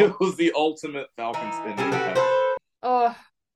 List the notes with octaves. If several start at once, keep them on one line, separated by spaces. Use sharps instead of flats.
E3 D#4
G3 C#4 G#4 A4
F#4 G4 A4 B4
A4 B4 C5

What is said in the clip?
it was the ultimate Falcons ending ever. Oh,